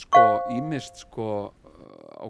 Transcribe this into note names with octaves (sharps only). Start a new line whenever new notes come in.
C5 F5 C#6